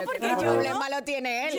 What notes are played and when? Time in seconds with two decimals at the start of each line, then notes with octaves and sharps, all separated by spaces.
0.21 A#3
0.28 B3
0.35 F#3
0.42 A#2